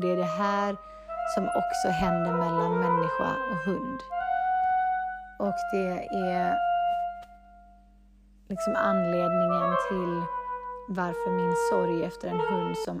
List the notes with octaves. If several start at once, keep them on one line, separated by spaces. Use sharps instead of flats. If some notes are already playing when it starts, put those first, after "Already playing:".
Already playing: D#5
E5
F5
E5
F5
F#5
E5
A#4
B4
A4
A#4
B4
C5
F5
F#5
F5
F5
F#5
F5
E5
D5
C#5
C5
B4
A#4
A4
A#4
A4